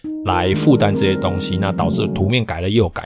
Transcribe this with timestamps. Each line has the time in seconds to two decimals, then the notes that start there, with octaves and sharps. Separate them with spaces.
0.04 D#4
0.31 F4 A#4
0.52 D#3 G#3 A3 D4
0.92 G3 C4 A#4
1.53 F3
1.80 C#3 F3 F#3 G#3 A3 C#4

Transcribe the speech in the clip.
来负担这些东西，那导致图面改了又改。